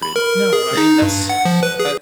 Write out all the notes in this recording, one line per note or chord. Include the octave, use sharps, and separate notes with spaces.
B5
A#4
G#4
D#4
G2
F#5
F3
B4
G#4